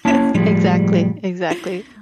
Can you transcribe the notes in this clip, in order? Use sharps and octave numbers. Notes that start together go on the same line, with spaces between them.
A#3 C#4 E4 C#5 A5
A2 F3 G3 G#3